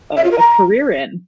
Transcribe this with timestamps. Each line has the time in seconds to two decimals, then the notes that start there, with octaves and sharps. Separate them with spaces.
0.17 E5
0.24 F4
0.31 A#4
0.39 A#5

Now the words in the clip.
a, a career in.